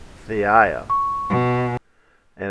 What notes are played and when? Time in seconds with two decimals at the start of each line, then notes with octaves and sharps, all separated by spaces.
0.90 C#6
1.30 B2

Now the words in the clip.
Theia, and